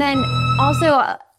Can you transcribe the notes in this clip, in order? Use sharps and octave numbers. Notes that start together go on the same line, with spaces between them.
E1 B2 E3 E6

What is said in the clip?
then also